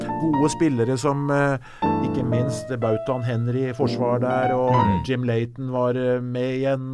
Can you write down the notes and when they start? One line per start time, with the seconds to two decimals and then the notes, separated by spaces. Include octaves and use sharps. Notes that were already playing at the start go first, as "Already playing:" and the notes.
Already playing: A#2 F3 A3 D4
0.09 A5
0.33 A#5
1.82 G2 E3 A3 A5
2.32 D#5
2.82 E5
3.81 A#2 G3 B3 D4
4.30 F#5
4.43 F#5
4.68 A5
4.74 B5
4.79 A#5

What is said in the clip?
gode spillere som ikke minst Bautan Henry i forsvar der, og Mm. Jim Laton var med igjen.